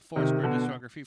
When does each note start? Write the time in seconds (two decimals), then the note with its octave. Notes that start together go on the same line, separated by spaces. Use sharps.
0.16 C3 D#3
0.43 B2 D3